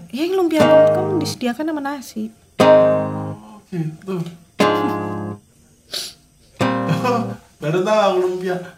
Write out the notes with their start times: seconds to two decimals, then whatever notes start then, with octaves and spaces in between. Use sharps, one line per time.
0.60 G#2 D#3 A#3 D#4
2.60 G#2 D#3 G#3 C4 D#4
4.60 G#2 F3 G#3 D4
6.61 A#2 G3 C4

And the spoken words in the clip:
ya yang lumpia bum itu kan disediakan sama nasi Oh, gitu. oh, baru tahu lumpia.